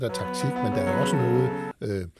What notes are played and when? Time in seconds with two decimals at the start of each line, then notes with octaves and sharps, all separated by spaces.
0.09 F#3 B4
0.25 B3
0.40 B3
0.56 B3
0.72 C#3 C#5
0.87 F#3
0.93 B4
1.03 C#3
1.13 A4
1.19 C#3
1.34 C#3
1.49 C#3